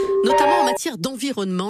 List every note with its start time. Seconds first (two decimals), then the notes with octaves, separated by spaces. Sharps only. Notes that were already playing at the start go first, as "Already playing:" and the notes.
Already playing: G4
0.29 D5 A#5
0.41 G#5
0.53 A#5